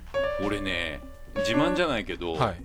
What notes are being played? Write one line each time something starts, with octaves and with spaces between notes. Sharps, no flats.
C#5
D5
C#5
D4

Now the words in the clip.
俺ね自慢じゃないけど、はい。